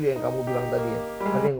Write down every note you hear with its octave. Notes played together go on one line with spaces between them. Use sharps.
D#4
G4
A#3
G3
G#3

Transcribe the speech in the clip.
yang kamu bilang tadi ya. Ada yang